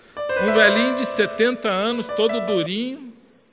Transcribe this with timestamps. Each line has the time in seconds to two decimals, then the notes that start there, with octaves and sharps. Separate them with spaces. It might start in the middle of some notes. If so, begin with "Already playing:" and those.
0.17 D5
0.29 C5
0.36 B4
0.48 E5
0.55 D5
0.65 C5
0.75 D5
1.90 B4
2.09 D5
2.29 E5
2.48 D5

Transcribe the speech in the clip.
Um velhinho de 70 anos, todo durinho,